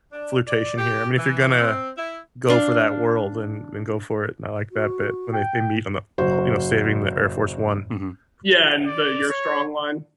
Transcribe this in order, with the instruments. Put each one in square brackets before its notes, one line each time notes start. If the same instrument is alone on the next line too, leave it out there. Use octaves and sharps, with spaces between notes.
[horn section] D4
D5
G4
E3
C4
E4
[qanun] D4 F5
[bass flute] F#4
[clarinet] G5
[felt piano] F#1 F#4 C5
[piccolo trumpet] D5
C#5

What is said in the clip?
flirtation here. I mean, if you're gonna go for that world, and, then go for it. And I like that bit when they, they meet on the you know saving the Air Force One. Mhm. Yeah, and the "You're strong" line.